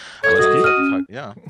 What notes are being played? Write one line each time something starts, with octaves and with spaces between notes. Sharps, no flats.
A4 C#5 G#6
F#4 D#5
F6 D#7
C#4